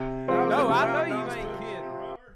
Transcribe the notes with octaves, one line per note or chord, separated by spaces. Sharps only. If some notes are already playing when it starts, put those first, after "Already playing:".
Already playing: C3
F3 G#3 C4 F4
C3